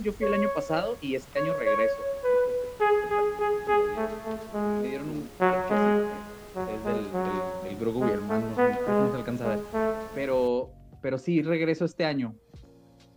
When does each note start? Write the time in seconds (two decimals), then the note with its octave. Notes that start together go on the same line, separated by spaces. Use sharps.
0.22 C#5
1.36 C#5
1.66 C#5
2.24 B4
2.81 G#4
3.10 G#4
3.39 G#4
3.68 G#4
3.97 A3
4.25 A3
4.54 G#3
5.41 F#3
5.70 G#3
6.56 F#3
6.85 G#3
7.14 F#3
8.01 G#3
8.29 A3
8.58 B3
8.87 G#3
9.44 G#3
9.74 A3